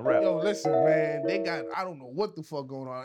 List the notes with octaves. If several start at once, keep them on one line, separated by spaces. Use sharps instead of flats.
E4 A#4 C#5 D#5
E4 A#4 C#5 F#5
E5
D#5
E5
E4 A#4 C#5